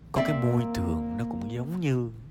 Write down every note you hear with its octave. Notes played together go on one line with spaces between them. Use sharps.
A#3 C4 D5 E5